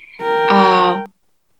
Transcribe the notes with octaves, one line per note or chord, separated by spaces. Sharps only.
A#4 G5